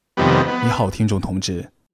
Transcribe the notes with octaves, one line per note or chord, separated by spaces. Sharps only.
F2 C3 D#3 G3 B3
B3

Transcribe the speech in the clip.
你好，听众同志，